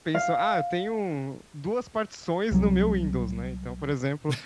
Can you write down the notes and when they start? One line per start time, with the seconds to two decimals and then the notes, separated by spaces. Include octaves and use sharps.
0.15 F5
2.52 C2 F#3